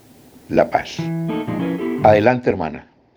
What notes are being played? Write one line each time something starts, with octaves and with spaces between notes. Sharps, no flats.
E3
A3 A#3 D#4 A4
A#2 F3 G#3 D4 D#4
F3 C#4 E4 A#4 B4
B3 E4 G4 A4
G2 D3